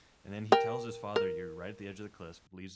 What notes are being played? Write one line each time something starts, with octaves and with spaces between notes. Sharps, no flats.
A#4 G5
A#4